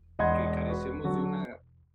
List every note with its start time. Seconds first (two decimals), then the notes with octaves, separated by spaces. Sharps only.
0.19 E1 D#5 F#5 B5 C6 G#6
0.69 F#4 B4
1.04 D3 F#3 F#4 A4